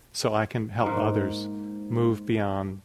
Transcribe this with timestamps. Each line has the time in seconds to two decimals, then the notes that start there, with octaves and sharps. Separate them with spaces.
0.82 G#2 A#3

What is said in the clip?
so I can help others move beyond